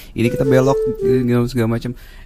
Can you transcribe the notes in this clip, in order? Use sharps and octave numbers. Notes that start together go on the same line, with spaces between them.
B4
A4
A4
G4